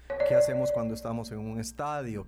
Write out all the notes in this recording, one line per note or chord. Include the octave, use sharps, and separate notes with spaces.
C#5
D5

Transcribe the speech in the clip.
¿Qué hacemos cuando estamos en un estadio?